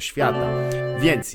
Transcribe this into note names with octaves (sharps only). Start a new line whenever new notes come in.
C3 A3 F#4 D6
C4 D5
C4